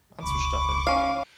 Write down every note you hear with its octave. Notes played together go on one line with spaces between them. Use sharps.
E1 C#2 B5 C#6 D6
C#4 F5